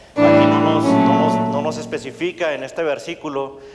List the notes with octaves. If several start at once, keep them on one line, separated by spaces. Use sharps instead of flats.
A2 E3 G3 D4
A#2 F#3 A3 C#4